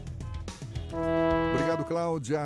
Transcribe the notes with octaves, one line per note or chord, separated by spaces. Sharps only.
E3 E4